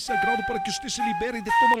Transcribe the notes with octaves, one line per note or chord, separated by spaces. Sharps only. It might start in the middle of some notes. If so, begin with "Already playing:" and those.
G5
G#5
A#5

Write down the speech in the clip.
sagrado para que usted se libere de todas